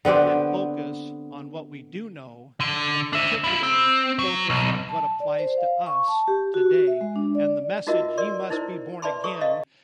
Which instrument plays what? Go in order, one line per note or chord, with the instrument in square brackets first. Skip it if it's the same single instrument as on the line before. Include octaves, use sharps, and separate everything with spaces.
[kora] D3 B3 C4 G4
[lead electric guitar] D3
D4 E5
E4 F4
C4
F#3
B1
[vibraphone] A5
D5
C5
F5
C#6
A5
G4
F#4
E5
G#3
D4
D5
[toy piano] D#4 F4 F#4 A#4 D#5 E5
A#4 D5 C6
D#4 E4 A#4 C5
B4 D5 E5 A5 B5 C6
A4 A#5 C#6
D#5 F5